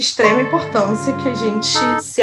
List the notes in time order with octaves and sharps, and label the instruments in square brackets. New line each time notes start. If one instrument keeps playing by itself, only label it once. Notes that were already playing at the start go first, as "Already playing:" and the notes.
[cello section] D3 D#3 A4 [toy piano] D5 C6 C#6
[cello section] G2 C#3 [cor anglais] F4
[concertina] D#4 A4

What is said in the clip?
extrema importância que a gente se